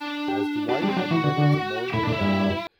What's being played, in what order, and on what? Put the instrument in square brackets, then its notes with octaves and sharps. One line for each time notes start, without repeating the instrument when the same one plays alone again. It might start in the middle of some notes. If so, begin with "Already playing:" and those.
Already playing: [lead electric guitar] D4
[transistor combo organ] G4
[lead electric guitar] D4 [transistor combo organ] F#4
[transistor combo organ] G3 [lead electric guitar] D4
[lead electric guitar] C4
[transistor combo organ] F#3 [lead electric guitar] D4
[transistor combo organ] E3 [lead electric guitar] F#4
[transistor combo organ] D3
D3
[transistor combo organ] A2 [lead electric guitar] E4
[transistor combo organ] A2 [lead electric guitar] D4
[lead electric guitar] E4
[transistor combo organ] G2